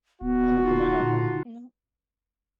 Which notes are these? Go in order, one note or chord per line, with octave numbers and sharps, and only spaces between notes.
D1 B3 F#4
D3 D#4 F4
A#2